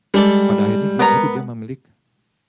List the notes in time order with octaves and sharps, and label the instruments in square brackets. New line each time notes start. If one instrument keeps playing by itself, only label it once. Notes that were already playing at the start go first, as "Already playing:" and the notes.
[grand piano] G3 [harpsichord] G#3 D4 A4
[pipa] B3 A#4 A#5